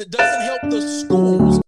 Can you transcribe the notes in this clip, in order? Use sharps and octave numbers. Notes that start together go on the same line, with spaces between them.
E5 F5 F#6 A6 D7 E7
D4
F#3
D2 F#3 A3